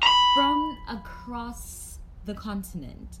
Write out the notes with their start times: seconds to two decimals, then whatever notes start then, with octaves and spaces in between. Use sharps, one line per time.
0.03 A#5 B5